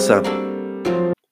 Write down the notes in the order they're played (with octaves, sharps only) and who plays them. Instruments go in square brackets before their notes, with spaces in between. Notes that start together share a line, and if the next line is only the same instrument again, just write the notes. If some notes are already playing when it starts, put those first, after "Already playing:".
Already playing: [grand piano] G3 [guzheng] G#3 C4 E4
[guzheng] A#3 D4 F#4 A4
[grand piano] F3 [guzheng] F#3 A3 C4 F4